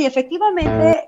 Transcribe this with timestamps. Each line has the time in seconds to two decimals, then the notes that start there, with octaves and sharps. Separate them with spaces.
0.61 G2
0.65 A2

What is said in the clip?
y efectivamente,